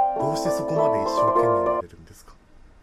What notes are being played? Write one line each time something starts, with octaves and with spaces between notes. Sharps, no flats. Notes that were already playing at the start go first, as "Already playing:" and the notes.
Already playing: C4 D5 F5 G5
A3 E4
D5
A3 E4
C5
D5
C5
A#3 F4
D5